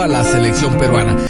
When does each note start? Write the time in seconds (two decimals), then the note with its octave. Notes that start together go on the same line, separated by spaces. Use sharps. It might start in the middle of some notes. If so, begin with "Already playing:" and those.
Already playing: D4
0.10 F3
0.25 F4
0.41 C4
0.56 D#3 F3
0.72 D#3 F3
0.89 A3 F4
1.04 A#3 C4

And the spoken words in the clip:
a la selección peruana.